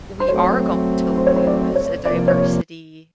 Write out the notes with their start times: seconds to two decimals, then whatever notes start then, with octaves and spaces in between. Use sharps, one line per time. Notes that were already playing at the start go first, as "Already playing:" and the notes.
0.20 C5
0.28 F#3 A3 C4 C#5
1.18 C5
1.27 C#5
1.36 C5
1.47 D5
1.76 C#5
2.05 C3 F3 A#3 D5
2.28 C#5